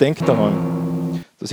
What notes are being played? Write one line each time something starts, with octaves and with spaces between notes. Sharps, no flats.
E3 F3 C4 A#4 C#5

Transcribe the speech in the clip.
denkt daran, dass